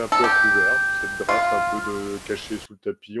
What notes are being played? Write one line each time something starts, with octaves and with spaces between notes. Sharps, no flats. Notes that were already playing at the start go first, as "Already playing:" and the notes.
A4
G4
F4